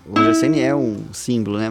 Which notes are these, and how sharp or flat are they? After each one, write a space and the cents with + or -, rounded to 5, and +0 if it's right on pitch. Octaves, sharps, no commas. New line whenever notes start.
E4 -25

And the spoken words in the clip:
O Rogério Senni é um símbolo, né?